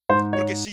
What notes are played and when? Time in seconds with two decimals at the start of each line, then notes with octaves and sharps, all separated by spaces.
0.09 G#2 C5
0.33 C#5